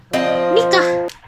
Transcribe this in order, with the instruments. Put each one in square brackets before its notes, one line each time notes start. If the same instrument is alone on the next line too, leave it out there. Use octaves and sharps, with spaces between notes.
[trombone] F3 [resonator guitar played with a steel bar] C4 D#5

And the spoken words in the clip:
nikah